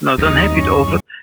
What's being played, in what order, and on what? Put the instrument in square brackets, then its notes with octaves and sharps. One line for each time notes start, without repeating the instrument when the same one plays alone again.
[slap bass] D#2 [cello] D#4 [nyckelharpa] D#5
[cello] F#2 [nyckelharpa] C#4 C#6